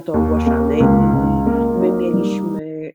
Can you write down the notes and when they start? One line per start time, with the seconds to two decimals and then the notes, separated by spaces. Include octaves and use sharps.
0.14 D#2
0.46 A#3
0.80 C#2
1.13 C#2
1.46 A#3
1.80 D#4
2.14 G3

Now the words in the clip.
to ogłaszany i my mieliśmy